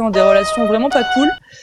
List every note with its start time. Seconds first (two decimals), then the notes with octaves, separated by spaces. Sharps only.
0.14 D#5
0.91 F#5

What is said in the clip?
dans des relations vraiment pas cool